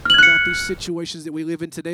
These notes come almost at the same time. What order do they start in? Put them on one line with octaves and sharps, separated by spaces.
F6 F#7 G#6 F#6 C#7